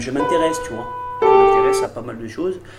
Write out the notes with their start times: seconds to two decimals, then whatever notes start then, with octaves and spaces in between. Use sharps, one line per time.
0.19 B4
1.22 G4 A4